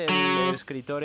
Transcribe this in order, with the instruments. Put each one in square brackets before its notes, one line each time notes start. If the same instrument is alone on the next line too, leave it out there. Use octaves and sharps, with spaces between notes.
[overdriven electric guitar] F#3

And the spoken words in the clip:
el escritor